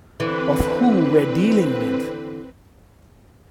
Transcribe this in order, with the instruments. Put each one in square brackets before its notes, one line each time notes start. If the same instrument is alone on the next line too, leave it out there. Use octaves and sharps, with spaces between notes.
[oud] D3 E3 [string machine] C4 B4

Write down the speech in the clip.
of who we're dealing with.